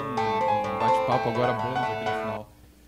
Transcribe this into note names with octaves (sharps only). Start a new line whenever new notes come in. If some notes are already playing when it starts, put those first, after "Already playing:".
Already playing: A2
A3 G5
C4
G#5
A2
A5
C4
A3 G5
A2
F#5
A3
F#5
A3
A2 F#5